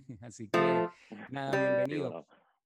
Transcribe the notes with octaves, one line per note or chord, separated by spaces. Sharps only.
F3 A3
G3